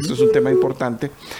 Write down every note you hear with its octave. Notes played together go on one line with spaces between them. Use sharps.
A4
A4
F#4